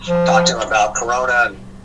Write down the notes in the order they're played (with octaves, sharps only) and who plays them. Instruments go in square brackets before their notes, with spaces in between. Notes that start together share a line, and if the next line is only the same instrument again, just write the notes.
[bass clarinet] F3